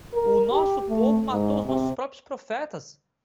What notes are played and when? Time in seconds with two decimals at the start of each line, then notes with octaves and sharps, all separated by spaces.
0.13 A#4
0.51 G4
0.89 A3
1.30 G#2
1.65 C3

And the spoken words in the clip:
O nosso povo matou os nossos próprios profetas.